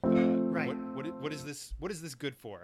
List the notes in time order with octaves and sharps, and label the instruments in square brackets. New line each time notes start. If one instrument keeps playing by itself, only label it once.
[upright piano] F3 A3 C4